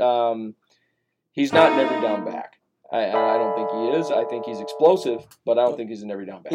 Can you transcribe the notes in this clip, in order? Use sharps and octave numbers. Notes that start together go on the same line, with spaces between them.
A#3 D#4 E4 A4
A4 D5 D#5 F5 G#5 B5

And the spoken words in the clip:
Um, he's not an every down back. I, and I don't think he is. I think he's explosive, but I don't think he's an every down back.